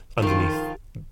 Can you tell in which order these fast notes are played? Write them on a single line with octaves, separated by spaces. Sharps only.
F3 D#3 F4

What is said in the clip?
underneath,